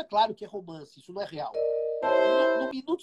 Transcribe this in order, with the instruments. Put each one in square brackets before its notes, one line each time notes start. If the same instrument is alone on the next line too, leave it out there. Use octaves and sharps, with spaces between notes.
[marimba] A#4 D5 D#5
[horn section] E4 C5 [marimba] G4 C#5 A5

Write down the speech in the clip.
é claro que é romance, isso não é real. No, no minuto